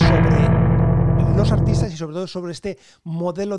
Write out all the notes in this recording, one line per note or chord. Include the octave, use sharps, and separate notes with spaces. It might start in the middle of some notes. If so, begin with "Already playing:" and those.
F1 A2 E3